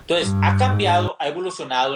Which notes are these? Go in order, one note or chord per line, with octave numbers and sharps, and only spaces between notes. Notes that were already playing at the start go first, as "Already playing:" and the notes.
G2
G#2